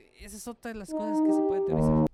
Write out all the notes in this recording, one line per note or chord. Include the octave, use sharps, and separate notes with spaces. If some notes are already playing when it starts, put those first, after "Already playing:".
D#4
G4
D#2